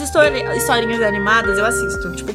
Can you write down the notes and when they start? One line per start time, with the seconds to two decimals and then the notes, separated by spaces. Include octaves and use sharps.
0.22 G#4 A#4 E7
1.44 G4 D5 F6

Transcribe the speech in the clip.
histori historinhas animadas eu assisto. Tipo,